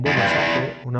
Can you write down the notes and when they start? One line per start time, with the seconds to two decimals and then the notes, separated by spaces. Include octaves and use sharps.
0.06 E2
0.17 G2
0.27 E2
0.38 E2